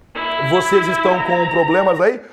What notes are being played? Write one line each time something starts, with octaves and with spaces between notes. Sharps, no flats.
E4
A#5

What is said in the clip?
vocês estão com problemas aí?